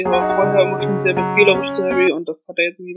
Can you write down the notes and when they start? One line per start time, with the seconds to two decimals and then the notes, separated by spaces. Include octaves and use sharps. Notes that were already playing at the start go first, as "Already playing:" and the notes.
0.05 F#3 G#4
0.13 F#4
0.22 D#4
0.29 F#4
0.42 C#3
0.80 C#3
1.17 F#3
1.54 C#4
1.91 C#4